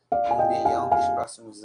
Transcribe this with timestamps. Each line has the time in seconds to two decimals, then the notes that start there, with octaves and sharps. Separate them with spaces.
0.12 D5 F5
0.31 G#5
0.38 D#5 G5
0.65 F5 G#5
0.92 F5 G#5